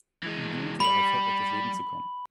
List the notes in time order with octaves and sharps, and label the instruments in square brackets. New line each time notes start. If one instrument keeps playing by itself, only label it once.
[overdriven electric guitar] E3 G#3
[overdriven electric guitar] G3 [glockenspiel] B5 F#7